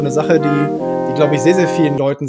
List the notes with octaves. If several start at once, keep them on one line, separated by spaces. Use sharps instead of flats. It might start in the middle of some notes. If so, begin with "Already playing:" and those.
Already playing: D#3 G3 A#3
F4 G#4
C3 F3 C4 D#4
F4
G4